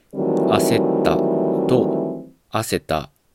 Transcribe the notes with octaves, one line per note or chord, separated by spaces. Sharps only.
D#3 E3 F#3 G3 A3 C4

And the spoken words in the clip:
焦ったと焦った